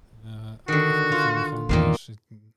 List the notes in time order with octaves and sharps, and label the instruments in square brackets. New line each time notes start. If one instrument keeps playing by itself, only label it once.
[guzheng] D3 D#3 [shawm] F#4
[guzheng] F4
[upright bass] E2 C4 [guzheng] A#2 D#3 A#3